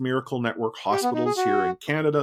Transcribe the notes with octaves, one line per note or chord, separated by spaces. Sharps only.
G4
B3
D#4
G#4
F#4